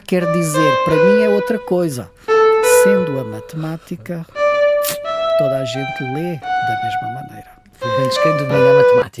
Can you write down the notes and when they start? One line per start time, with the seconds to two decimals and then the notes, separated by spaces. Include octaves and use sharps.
0.21 D5
0.54 C5
0.89 B4
2.28 A4
2.63 B4
4.36 D5
5.05 E5
5.74 G5
6.43 F#5
7.82 C5
8.16 D5
8.50 B4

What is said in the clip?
quer dizer? Para mim é outra coisa. Sendo a matemática, toda a gente lê da mesma maneira. Pelo menos quem domina Pronto. a matemática.